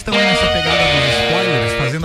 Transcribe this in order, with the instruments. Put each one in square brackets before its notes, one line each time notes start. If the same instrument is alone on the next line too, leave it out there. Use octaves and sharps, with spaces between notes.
[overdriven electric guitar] A#3 [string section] D#5 F#5
[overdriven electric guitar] A#4 D5